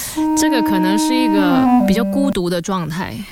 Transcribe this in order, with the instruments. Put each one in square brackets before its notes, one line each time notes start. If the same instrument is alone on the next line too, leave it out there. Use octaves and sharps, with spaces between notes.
[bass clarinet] D#4
D4
C4
B3
G3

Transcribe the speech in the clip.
这个可能是一个比较孤独的状态，